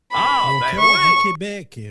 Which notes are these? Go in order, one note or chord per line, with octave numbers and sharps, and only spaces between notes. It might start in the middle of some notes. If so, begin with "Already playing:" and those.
B5
C#6